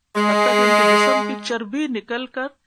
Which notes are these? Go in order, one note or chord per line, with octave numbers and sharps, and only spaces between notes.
G#3